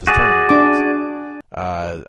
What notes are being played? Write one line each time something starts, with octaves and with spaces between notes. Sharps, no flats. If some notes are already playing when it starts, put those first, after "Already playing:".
F#4 G#4 D5
D4 D6